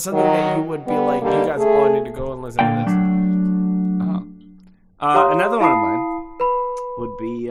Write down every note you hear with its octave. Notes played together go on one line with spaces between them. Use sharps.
D#3 F#3
G3 B3
D3 D#3 G3 A#3
A3 G#4
A#2 D3 A#3 D5 F5 G5
F#3 A3 D4
G4 C#5 F5 A#5 C6 D#6
E4 F5 A5 B5 D#6 C7
B4 B5